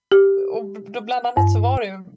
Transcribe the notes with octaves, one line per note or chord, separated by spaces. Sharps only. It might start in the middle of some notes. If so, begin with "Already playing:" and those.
G4
G2